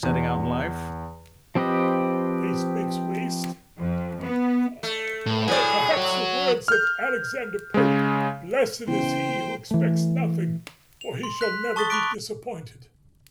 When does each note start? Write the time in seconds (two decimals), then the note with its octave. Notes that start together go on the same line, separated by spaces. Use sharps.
0.03 E2
1.55 F3 C4 G4 B4 D#5
3.77 F2
4.22 B3
4.83 A3
5.26 A2
5.48 A2 F#3 G#4 D5
5.93 F#4 C#5
6.68 F6 G6
7.74 C#3 G#3
8.87 C#3 E3 B3 E4 C5 G5
9.71 E3 A3
11.01 F7
11.23 C6
11.41 F#6 B6
11.76 A5 C#6 D#6 A6 B6 G7
11.90 B5 C#6 D6 F#6 B6 D7